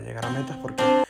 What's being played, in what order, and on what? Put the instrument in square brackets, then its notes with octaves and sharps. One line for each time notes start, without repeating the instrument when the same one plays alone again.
[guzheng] C4
[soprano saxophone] C4 [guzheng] D4 F4